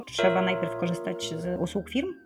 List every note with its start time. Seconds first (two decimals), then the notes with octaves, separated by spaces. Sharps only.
0.18 F4 A#4 C#5 E5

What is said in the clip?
Trzeba najpierw korzystać z usług firm?